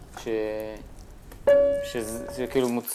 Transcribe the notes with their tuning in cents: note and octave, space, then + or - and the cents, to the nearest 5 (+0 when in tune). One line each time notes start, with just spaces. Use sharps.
C#5 +40